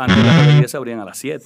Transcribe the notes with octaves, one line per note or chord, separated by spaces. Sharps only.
F#2
A2
A#2
E3
D3